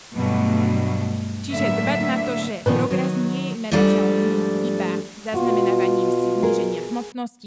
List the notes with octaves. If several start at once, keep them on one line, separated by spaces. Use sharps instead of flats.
G2 B2 F#3 G3 A3
A2 D3 F#3 A#3 B3 E5
A#2 D#3 F3 B3 B4
D#3 F#3
G#2 F3 G3 A3 D4
B2 F4 F#4
G#4 A#4